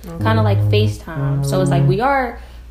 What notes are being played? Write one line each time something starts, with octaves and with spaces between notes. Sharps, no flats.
G#2
C#3